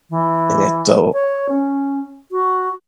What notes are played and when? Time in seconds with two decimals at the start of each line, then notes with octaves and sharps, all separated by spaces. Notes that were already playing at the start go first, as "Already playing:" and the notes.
0.10 E3
1.13 C#5
1.49 C#4
2.31 F#4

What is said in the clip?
en esto.